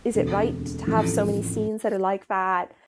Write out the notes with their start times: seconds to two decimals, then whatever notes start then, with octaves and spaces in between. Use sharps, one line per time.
0.15 E1 D2 C3
0.87 A1 A2 F3 C4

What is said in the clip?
Is it right to have so many scenes that are like that?